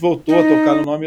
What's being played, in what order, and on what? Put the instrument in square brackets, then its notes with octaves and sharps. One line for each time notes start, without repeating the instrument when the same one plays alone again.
[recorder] D#4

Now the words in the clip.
voltou a tocar no nome